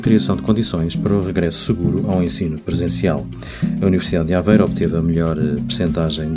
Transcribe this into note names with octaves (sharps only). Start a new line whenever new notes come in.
C#3 G3 C4
E3 G#3 C#4
C#3 E3 G#3 C4
A#2 F3 C4
E3 G3 A#3
C3 F3 G#3 C4
C3 G3 A#3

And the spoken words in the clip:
criação de condições para o regresso seguro ao ensino presencial. A Universidade de Aveiro obteve a melhor eh, percentagem